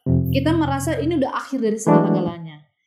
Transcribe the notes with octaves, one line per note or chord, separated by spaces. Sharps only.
F2 C3
E3 F#3 G#3 A3 D4 F#4